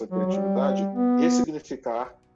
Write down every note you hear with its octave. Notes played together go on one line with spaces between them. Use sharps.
F#3
F#3
G3
B3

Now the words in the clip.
da criatividade, ressignificar